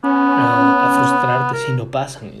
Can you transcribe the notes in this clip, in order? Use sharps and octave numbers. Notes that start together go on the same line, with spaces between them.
B3 C#4
A#4